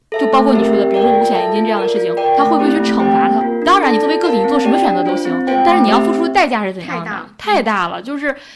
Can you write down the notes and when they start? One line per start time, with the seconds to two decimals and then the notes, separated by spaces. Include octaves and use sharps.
0.12 A4 E5 A5
0.32 A3
0.53 C4 G4 A#4 E5
0.73 G4
0.94 A#4 D5 G5
1.15 F4
1.35 A4 E5 A5
1.56 F4
1.77 A#4 D5
1.97 F4
2.17 A#4 D5 G5
2.38 A3
2.59 C4 E4 G4 D5
2.79 A3
2.99 C4 G4 C5 G5
3.20 A#3
3.41 F4 A#4
3.62 D4
3.83 A4 D5 A5
4.03 F4
4.24 A#4 F5 A5
4.44 C4
4.64 G4 D5 G5
4.85 D4
5.06 F4 C5
5.25 C4
5.47 F4 C5 G5
5.67 A3
5.88 C4 G4 C5 E5